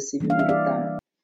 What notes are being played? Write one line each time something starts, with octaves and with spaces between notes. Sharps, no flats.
E3 G3 A#3 D4
F5
E5
D5 F5